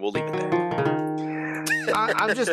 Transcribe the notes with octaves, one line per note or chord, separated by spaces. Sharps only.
D#3
F#3
F3
D#3
C#3
D#3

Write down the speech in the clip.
we'll leave it there. I, I'm just